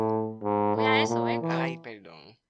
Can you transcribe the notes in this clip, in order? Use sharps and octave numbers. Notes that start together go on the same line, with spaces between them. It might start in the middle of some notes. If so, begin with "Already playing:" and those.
Already playing: A2
G#2
A2
A#2
E3